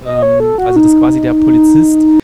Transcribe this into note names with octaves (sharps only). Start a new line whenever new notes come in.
D#5
C#5
A4
F#4
D#4